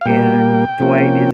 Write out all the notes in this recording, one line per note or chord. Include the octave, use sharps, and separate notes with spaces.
F5
A#2 G3 A#3 G5
C3 F3 A#3 C#4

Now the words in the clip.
and Dwight is